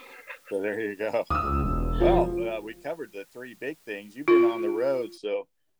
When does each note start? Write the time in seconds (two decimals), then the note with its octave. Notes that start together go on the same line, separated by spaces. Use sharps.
1.30 D2 D#6 E6
1.44 C#2
1.64 E1
2.00 F3
4.28 F4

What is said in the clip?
So there you go. Well, uh, we covered the three big things. You've been on the road, so